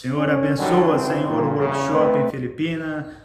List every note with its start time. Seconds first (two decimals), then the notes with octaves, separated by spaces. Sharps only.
0.18 C#4
0.58 D3 D#3 F#3 G3
0.92 C#3 E3 C4
1.27 G2 A#2
1.57 E2 C#3
1.92 A3 C4 B4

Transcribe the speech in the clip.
Senhor, abençoa, Senhor, o workshop em Filipinas